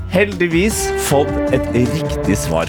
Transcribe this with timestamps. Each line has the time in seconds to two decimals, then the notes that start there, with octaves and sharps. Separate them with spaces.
0.72 G4
1.25 D4
1.74 D3